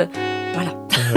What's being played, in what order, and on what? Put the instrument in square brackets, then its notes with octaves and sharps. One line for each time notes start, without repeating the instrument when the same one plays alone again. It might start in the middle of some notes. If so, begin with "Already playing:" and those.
Already playing: [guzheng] C#4
[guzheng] G#2 [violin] F#4
[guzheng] C#4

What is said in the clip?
Euh, voilà.